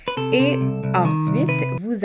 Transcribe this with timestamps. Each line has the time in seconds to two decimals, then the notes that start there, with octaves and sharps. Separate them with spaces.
0.08 B4
0.17 C3 A4
0.40 C3
0.61 C2
0.84 C2
1.05 D#3
1.27 C2
1.48 C3 B4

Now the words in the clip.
Et ensuite, vous